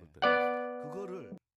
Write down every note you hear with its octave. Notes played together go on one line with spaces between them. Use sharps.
B3 D5 F#5